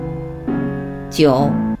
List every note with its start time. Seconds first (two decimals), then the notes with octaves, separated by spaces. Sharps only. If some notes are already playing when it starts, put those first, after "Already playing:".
Already playing: C#2 C#3 E3 B3
0.47 C#3 F#3 C#4
1.39 A2 E3 A3 C#4